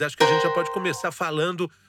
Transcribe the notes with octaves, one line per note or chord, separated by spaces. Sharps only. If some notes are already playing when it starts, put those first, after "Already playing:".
A#4 C5 F#5 G5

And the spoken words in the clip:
Acho que a gente já pode começar falando,